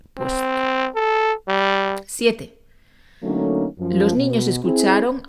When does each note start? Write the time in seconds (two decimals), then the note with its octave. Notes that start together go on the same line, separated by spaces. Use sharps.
0.18 C4
0.95 A4
1.48 G3
3.23 D3 F#3 A3 A#3 C#4 D#4
3.79 F#2 F3
4.16 B2
4.64 C4 E4 G#4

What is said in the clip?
puesto. 7. Los niños escucharon